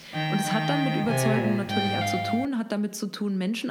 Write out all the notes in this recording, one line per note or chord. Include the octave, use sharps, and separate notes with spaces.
D#3 G5
D#3
C3 G#5
A#2
G#2 G5
F5